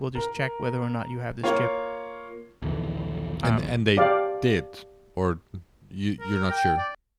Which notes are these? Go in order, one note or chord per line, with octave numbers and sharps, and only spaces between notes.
A#4
A#3 F4 C#5
A#1 D#2 D3 E3
G4 D5 F5
A#4
G5
D5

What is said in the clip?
will just check whether or not you have this chip. And Um, and they did, or you you're not sure.